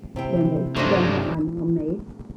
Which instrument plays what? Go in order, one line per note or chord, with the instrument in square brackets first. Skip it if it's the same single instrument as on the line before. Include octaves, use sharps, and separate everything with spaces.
[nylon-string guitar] C3 E4 G5
[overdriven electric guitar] G2 F#3 [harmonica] A3 D4 [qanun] C5 D#5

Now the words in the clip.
than they than what my mom made.